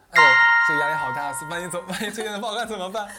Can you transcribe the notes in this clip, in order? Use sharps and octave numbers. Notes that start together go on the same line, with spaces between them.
A#5 C6 F6 A#6 C7